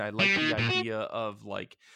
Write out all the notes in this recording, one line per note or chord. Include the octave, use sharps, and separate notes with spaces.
G3
D#3
A#2
F#4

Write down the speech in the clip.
I like the idea of like